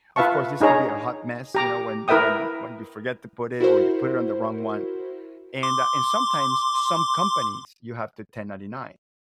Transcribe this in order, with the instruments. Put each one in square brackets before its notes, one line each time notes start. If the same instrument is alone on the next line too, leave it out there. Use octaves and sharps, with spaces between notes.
[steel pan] F4 B4 E5 F5 A5 C#6
D4 D#4 G#4 C#5 A#5
G4 A#5 D6
E4 A#4 B4 E5 G5 D#6
[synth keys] E4 F#4 A#4 C5
[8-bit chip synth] C6 D6